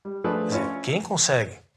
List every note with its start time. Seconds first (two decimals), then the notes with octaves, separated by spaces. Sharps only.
0.05 G3
0.24 F3 A3 D4 G#4 B4
0.52 C#4 E4 F4 C#5